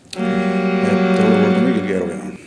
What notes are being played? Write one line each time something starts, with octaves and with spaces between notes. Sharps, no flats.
F#3 G3 A#3